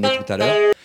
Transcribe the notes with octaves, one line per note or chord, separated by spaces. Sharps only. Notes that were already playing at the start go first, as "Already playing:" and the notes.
C4
G#3